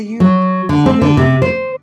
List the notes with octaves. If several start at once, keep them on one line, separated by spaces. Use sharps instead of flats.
F#3
D3
C4
D3
C3
C5